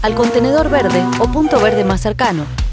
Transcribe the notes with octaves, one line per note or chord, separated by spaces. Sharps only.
A3 F4 A#4
B3 F#4 G4
F4 B4 F#5 G5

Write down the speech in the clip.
al contenedor verde o punto verde más cercano